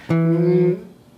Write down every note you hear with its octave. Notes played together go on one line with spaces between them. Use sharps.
E3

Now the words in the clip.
mm,